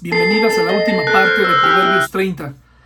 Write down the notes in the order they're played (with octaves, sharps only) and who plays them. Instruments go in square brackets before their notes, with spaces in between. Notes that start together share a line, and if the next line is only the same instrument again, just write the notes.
[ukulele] A4 [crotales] C7
[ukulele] A4
A4
D#5
[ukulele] A4 [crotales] A#6
[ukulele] A4 [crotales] F#6
[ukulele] C5 [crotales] F6
[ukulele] C5 [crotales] E6
[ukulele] G4 [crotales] F6
[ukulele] E4 [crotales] F#6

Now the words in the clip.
Bienvenidas a la última parte de Proverbios 30.